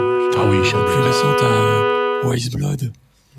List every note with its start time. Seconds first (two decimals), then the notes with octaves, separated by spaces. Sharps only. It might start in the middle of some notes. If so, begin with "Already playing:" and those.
Already playing: B3 F#4
0.71 B3 G#4